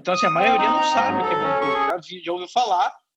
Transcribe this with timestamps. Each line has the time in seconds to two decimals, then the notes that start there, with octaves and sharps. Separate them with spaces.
0.13 D#6
0.38 C4
0.58 D#4
0.76 A#5
0.95 G#2
1.09 F#3
1.22 A4
1.44 C#4
1.62 C#6
1.74 G#4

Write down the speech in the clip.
Então, assim, a maioria não sabe o que é bentô. Já vi, já ouviu falar,